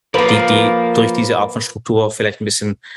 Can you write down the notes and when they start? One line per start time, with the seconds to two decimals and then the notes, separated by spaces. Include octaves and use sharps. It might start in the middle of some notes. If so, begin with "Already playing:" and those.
0.14 F3 A#3 A#4 B4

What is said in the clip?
die, die durch diese Art von Struktur vielleicht ein bisschen